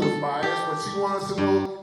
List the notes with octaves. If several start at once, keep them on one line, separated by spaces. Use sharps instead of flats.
A4
G4
G2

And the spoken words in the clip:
was biased, but she wanted to know